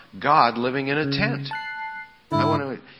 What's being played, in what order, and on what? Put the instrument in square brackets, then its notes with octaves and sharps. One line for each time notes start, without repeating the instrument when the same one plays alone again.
[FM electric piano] C#3
A5 F#6 C7
[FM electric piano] G#2 D3 [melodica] E4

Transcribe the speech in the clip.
God living in a tent. I want to